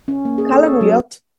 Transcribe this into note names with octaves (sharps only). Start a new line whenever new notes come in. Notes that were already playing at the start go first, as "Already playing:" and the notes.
C#4
A#3
G#4
A4
C#5
F#3